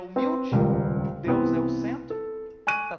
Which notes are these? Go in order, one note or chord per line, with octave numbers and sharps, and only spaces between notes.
C4 B4
D#1 C#2 G3 A#4
C2 E3 B3 C4
A4
G#5 C#6 F#6 D#7